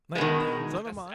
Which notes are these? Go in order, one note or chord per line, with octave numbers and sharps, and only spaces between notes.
B2 D#3 G#3